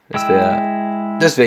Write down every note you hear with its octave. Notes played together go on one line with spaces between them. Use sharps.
G#3 E4 G5 E6